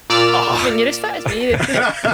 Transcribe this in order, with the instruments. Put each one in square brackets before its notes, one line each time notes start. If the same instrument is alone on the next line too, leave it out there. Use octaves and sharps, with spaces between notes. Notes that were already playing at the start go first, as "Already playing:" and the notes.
[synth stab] A#2 D5 D6 E6 F6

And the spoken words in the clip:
I mean, you're as fit as me.